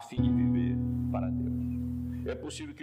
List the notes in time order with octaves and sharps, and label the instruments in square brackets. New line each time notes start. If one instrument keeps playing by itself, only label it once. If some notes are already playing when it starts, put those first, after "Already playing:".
[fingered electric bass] E2 B2 B3 C#4